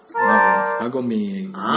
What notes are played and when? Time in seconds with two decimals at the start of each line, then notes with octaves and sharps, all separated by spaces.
0.14 A#4
0.18 A5
0.21 C5
0.25 D5
0.28 G5